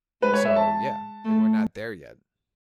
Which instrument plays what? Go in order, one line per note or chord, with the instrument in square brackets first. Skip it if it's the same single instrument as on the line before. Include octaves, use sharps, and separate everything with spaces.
[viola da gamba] G#3 [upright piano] B4
[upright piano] C#5
E5
A5
[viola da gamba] A3